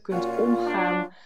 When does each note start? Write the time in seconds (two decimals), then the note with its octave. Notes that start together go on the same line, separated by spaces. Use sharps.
0.12 A#2 C#4 F4 F#4 F5
0.66 D4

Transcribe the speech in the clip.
kunt omgaan